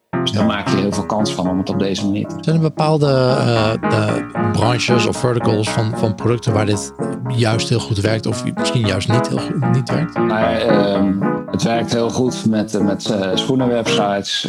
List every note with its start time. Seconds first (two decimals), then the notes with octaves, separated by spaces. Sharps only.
0.13 C3 F3
0.40 F2
0.66 C3 F3
0.92 E2
1.19 C#3 F3
1.45 E2
1.72 C#3 F3
1.98 G#1
2.24 G2 E3
2.51 G#1
2.77 G2 E3
3.04 D#2
3.29 D#3 G#3
3.56 D#2
3.83 D#3 G#3
4.08 A#1
4.35 A#2 F3 G#3
4.62 A#1
4.88 A#2 F3 G#3
5.15 B1
5.40 A#2 F#3
5.67 B1
5.93 A#2 F#3
6.20 C#2
6.47 C#3 F3 A3 C4
6.73 C#2
6.99 C#3 F3 A3 C4
7.25 C#2
7.52 C#3 F3
7.78 C#2
8.04 C#3 F3
8.32 B2
8.57 G#3 B3 E4
8.84 B2
9.10 G#3 B3 E4
9.37 A#1
9.62 A#2 F3
9.89 A#1
10.16 A#2 F3
10.41 F2
10.68 D3 F3 G#3 B3
10.95 F2
11.21 D3 F3 G#3 B3
11.48 G2
11.74 E3 G3
12.01 G2
12.26 E3 G3
12.53 A2
12.80 E3 A3 C#4
13.06 A2
13.32 E3 A3 C#4
13.59 C2
13.85 C3 D#3 G3 A#3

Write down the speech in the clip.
Dus daar maak je heel veel kans van om het op deze manier te doen. Zijn er bepaalde uh, de branches of verticals van, van producten waar dit juist heel goed werkt of misschien juist niet, heel, niet werkt? Nou, um, het werkt heel goed met, met uh, schoenenwebsites.